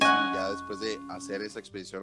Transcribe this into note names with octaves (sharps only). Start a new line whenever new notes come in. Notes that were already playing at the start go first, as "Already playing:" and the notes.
C#4 D#5 F#5 G#5 C#6 F#6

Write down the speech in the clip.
sí, ya después de hacer esa expedición